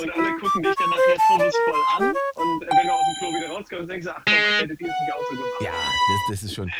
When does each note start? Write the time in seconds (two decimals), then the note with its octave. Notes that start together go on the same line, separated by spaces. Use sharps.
0.16 E4
0.45 D6
0.64 G4
0.77 C#6
0.97 C5
1.18 A5
1.39 D5
1.53 A#4
1.73 C6
1.99 G4
2.14 C#5
2.38 B5
2.71 G5
4.27 G#3
4.86 F#5
5.18 B4
5.73 B5